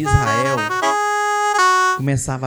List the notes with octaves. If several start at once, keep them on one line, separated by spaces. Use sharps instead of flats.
G#4
C#4
C#4
D#4
F#4
C#4 E4 G#4
G#4
F#4